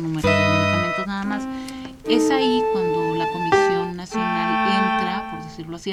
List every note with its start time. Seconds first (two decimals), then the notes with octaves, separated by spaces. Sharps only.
0.24 G2 B4 D#5 E5 D#6
1.23 C4
2.06 D#4 A4
2.41 A5
3.52 G4
4.13 A3 G5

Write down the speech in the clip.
número de medicamentos nada más. Es ahí cuando la Comisión Nacional entra, por decirlo así,